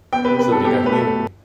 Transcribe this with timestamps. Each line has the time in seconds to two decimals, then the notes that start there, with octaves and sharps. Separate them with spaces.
0.13 B3 G5
0.25 B4
0.30 C3
0.39 B4
0.47 F#3 A4
0.65 B2 G4
0.83 A3 B4
0.92 A4
1.01 A3